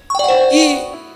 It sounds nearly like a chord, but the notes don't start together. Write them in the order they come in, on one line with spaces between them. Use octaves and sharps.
C#6 G5 D5 F#5 C5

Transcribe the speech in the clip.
e